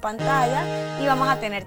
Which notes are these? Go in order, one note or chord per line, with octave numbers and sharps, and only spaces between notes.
D#3 D#4 G#4